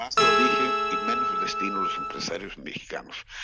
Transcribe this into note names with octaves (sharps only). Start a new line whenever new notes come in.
A3 G#4 E6